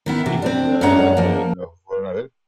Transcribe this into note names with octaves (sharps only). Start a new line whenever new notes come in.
D#3 B3 E4
C3 E3
C4 D4
F#2 G3 G#3 D4 F#5 A#5
F3 A#3